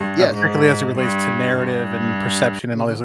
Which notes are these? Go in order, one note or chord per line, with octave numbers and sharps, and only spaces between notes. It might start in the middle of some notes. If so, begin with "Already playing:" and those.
Already playing: G2
G#2
G2
G2